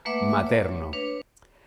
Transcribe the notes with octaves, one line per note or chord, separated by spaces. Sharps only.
A3 A#3 B4 E5 F#5 D6
C#5
D4 B4 C#5